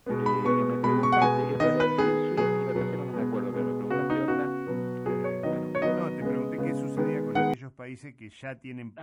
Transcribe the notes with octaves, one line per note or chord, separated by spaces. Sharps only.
B2 G#3 B3
B5
B2 G#3 B3 C#6
B2 G#3 B3 B5
C#6
F#5
B2 G#3 B3 G#5
D#3 B3 D#5
B4
D#3 B3 G#4
B2 F#3 B3 G#4
B2 F#3 B3
B2 G#3 B3
B2 G#3 B3
C#3 B3 F#4
D#4
C#3 B3 F#4
B2 F#3 B3
B2 F#3 B3 G#4
C#5
D#3 F#3 B3 D#5
C#5
D#3 F#3 B3 D#5
C#3 G#3 B3
C#3 G#3 B3
D#3 G#3 B3
D#3 G#3 B3 F#5